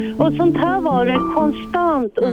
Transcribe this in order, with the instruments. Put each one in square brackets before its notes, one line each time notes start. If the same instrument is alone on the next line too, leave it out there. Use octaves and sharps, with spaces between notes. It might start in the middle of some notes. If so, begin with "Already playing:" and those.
Already playing: [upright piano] A3
D3
E4
C4
F#3
E4 D6
A3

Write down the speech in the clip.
Och sånt här var det konstant mm.